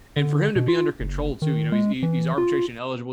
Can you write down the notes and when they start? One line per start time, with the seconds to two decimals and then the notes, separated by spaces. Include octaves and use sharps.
0.17 D3
0.56 B2
0.68 F4
1.00 F#1
1.42 D#3
1.72 G#3
2.03 E3
2.38 F4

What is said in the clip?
and for him to be under control too, you know, he's he's arbitration eligible.